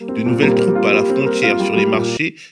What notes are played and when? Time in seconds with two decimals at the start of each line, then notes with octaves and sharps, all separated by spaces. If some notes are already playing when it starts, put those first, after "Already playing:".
Already playing: G3 A#3
0.08 C4
0.26 A#2
0.42 G3 A#3 C4
0.59 A#4
0.75 F4
0.93 G3
1.10 C4
1.26 A#4
1.43 F4
1.60 G3
1.76 G3
1.93 A#2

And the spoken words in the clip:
de nouvelles troupes à la frontière. Sur les marchés,